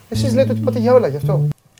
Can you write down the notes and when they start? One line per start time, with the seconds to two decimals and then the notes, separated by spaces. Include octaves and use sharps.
0.15 A2
1.23 D3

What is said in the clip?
Εσείς λέτε ότι πάτε για όλα γι' αυτό.